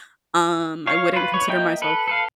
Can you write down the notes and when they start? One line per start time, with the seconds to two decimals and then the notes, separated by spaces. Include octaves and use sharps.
0.87 C#5 F5
1.13 F4 B4
1.32 B4 C#5
1.48 A#3 D#5 E5 G5 G6
1.82 A4 B4
2.08 A4 B4 F5